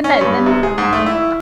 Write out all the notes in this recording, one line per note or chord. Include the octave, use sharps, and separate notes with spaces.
C#4
G2
C3
G#4
G#2
A3
E4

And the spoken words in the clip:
ναι, δεν... α,